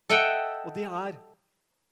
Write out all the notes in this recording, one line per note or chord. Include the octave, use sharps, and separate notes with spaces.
A4 D#5 E5 F#5 G5